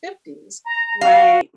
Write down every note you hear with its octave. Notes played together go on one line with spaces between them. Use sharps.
A#5
F#4 F5